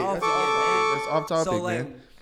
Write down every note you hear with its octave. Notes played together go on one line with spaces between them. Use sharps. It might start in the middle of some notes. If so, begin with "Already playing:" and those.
A4 C#6 D6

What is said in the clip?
off That's again, off topic. man. That's off topic, so like, man.